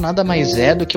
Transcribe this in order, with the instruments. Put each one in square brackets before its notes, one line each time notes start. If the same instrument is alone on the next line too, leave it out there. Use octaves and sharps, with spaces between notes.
[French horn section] F#2 F4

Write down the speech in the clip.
nada mais é do que